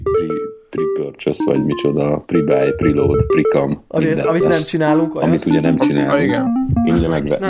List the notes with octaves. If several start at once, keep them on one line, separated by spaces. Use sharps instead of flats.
G4
A4
A4
G4
D#4
D#4
F4
A4
A4
A4
A#4
A4
A4
A4
G4
A4
A4
G4
D#4
D4
C4
D4
D4
D4
D4
C4
A#3
C4
A#3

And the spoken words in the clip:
pre, pre-purchase, vagy micsoda, pre-buy, preload, pre-cam. Amit, amit nem csinálunk. Olyan? Amit ugye nem csinálunk. A, igen. Én ugye megve, nem,